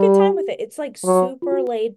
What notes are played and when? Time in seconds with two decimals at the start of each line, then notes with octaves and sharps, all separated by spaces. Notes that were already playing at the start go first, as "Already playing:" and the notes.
Already playing: G3 G4
1.04 F#3
1.42 F4
1.52 F#4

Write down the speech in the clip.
good time with it. It's like super laid